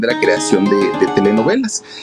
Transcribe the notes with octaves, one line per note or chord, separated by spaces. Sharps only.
D#4
G#4
D#4
G5
C5
G#4
D4
F#5
G#4
A3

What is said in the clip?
de la creación de, telenovelas.